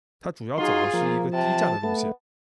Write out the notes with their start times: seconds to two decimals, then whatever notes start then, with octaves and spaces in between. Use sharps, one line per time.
0.58 F#3 D#4 F4 G#4 C6
0.94 F3 A#3
1.33 C3 A5
1.83 A3 B3